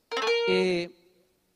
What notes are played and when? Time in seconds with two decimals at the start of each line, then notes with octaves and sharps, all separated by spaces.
0.11 A#4
0.17 C4
0.22 A3
0.27 A#4